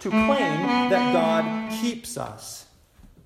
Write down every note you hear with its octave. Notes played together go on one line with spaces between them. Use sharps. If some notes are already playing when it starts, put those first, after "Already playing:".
A3
C#4
B3
B3
A3